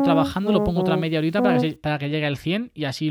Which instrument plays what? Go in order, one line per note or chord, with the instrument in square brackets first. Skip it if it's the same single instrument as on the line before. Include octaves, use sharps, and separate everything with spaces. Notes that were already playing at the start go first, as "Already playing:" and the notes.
Already playing: [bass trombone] C#4
G#3
F#3
B3